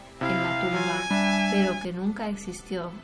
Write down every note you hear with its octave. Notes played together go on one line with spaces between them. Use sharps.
C3 E4 F5
F#3 F4 G#5
G3 D4 E5